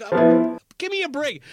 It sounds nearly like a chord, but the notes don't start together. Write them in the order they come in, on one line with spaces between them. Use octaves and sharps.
F3 B3 E4